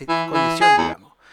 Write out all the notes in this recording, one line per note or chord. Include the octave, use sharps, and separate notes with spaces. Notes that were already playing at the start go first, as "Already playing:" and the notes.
E3
E3
G#4
E2